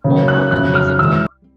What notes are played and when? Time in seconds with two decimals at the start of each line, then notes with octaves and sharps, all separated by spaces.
0.04 C#3 F#3 A#3
0.28 F#6
0.51 F2 C#3 F#3 F#6
0.75 F6
0.99 C#3 E3 G#3 E6